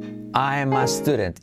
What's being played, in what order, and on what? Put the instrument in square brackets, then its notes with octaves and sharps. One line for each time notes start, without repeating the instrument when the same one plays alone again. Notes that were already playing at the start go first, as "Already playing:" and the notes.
Already playing: [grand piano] A#2 G#3 D#4
[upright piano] G#4
[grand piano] D#3 G#3 C#4 F#4 C#5 [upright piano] A#4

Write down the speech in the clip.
I'm a student.